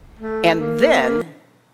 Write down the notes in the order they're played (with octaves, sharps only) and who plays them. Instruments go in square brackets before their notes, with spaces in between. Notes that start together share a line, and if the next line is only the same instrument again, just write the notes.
[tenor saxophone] A3
A#3
C4
A#3